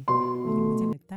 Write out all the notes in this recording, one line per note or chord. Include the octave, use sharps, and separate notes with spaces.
B2 C6
A3